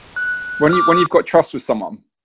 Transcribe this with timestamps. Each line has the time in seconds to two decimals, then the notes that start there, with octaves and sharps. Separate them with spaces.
0.16 F#6
0.69 D6 F6